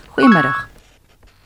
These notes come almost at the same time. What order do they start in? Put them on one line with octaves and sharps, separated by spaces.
F#6 C#6 E6 G#6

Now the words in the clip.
Goeiemôre.